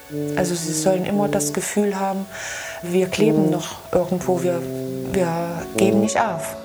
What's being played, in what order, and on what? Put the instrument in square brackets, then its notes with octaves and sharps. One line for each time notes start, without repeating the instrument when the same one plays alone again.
[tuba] D3
D#3
D3
D#3
C3
A2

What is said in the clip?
Also sie sollen immer das Gefühl haben, wir kleben noch irgendwo, wir, wir geben nicht auf.